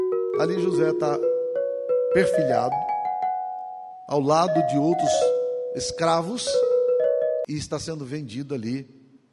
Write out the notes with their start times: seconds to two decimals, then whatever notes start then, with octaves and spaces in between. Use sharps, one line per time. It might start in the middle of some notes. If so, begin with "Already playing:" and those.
Already playing: F#4
0.12 A#4
0.34 G#4
0.57 F4
0.74 F4
1.06 A#4
1.23 B4
1.56 C#5
1.89 B4
2.11 B4
2.23 C#5
2.34 D#5
2.50 F5
2.55 F#5
2.72 G#5
2.89 G#5
3.05 F#5
3.22 F#5
4.48 D#5
4.55 F5
4.92 F#5
4.99 F5
5.07 D#5
5.14 C#5
5.22 B4
6.47 C#5
6.54 B4
6.63 A#4
6.71 B4
6.88 B4
7.00 D#5
7.04 C#5
7.22 D#5